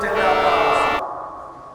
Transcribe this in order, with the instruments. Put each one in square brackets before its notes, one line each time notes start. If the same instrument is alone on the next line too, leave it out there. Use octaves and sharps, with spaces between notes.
[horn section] E3 G3 A3 [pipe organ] D4 A4 A#4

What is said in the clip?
tenga ka rasu